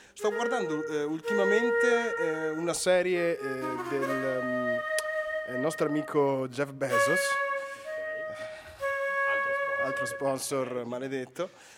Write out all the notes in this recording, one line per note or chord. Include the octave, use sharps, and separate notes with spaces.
G#4
A#4
A#4
G#4
G#4
D#4
F#4
F4
C#5
D#5
C#5
D#5
C#5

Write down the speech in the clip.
Sto guardando eh, ultimamente eh, una serie eh, del, il nostro amico Jeff Bezos, Altro sponsor. altro sponsor maledetto,